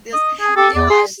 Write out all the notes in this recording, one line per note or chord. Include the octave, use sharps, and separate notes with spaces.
D#5
G#4
G4 A4
E2 D5
G#4 C6